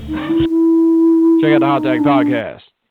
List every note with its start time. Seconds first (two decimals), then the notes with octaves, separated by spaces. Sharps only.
0.08 D#4
0.28 E4
0.49 E4
1.70 D#4
2.00 D4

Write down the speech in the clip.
Check out the Hot Tag Podcast.